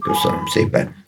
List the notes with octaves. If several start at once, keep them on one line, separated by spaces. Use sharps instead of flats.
D6
G#5
B5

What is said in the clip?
köszönöm szépen,